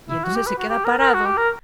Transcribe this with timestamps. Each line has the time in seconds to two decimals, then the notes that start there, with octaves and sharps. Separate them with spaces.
0.09 E4
0.24 F#4
0.35 G4
0.47 B4
0.58 F#4
0.69 G4
0.85 A#4
0.99 A#4
1.14 F#4
1.26 G4
1.37 A#4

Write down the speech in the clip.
y entonces se queda parado